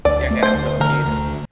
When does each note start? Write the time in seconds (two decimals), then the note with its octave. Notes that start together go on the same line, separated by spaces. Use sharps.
0.05 D2 D5
0.31 A3
0.43 C5
0.55 D2
0.80 D3 A#4
1.06 D2